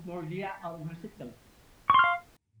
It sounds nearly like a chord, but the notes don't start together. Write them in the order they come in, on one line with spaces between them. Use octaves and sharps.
C#6 C6 F6 F5